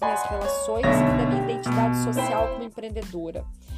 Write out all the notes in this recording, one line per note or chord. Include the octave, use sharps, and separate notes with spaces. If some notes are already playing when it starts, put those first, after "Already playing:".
D5 D#5 F#5 G#5 B5 C6
C#5
B1 B2 D3 C#5 E5 A#6
G4
B2
C4 E4 C5 G5 B5